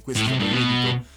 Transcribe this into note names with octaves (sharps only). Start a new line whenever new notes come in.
A2
C3
G2
B2